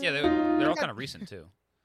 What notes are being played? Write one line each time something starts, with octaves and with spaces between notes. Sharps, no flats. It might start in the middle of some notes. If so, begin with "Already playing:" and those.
Already playing: C#4
D#4 F4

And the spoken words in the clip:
Yeah, they, they're all kind of recent too.